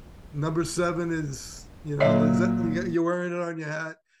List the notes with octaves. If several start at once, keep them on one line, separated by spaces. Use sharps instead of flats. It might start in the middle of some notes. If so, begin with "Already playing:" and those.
A#2 F#3 C#5 D#5 E5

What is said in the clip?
number seven is, you know, is that you got you're wearing it on your hat.